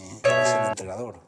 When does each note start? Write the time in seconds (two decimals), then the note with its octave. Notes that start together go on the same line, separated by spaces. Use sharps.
0.24 B2 C#5 E5
0.45 B2